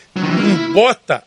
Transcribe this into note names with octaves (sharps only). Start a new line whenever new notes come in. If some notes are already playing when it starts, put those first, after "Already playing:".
F#3
D#3
E3
A#3
E4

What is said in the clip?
bota